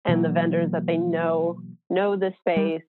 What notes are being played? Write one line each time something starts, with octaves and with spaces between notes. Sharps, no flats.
B2 E3 F#3 A#3
G3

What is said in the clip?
and the vendors that they know know the space,